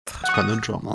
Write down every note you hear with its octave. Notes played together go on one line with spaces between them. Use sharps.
F#5
C#6
D#6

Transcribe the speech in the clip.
C'est pas notre genre.